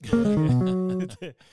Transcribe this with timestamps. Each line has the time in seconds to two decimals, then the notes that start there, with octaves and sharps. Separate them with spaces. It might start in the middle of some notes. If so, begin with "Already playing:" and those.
0.13 A#3
0.25 G#3
0.37 D#3
0.49 B2
0.61 F#3